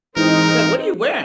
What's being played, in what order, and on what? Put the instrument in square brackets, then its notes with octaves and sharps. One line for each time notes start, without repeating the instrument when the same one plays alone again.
[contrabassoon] G#2 [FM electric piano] E3 [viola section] C4 D#4 [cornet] A#4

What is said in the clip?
She's like, What are you wearing?